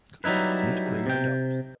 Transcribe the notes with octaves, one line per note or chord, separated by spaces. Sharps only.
F#3 G3 D#4 E4 B4
C3 G5